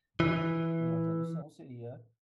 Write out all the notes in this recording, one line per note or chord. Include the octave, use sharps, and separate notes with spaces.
E3